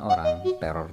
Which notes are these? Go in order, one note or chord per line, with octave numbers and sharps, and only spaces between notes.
F#5
D#5
F#4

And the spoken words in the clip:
orang, teror